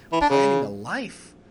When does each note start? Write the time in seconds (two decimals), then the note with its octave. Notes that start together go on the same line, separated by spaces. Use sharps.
0.12 E3
0.21 D4
0.30 C#3